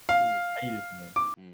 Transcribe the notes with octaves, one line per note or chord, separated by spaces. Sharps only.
F5
D6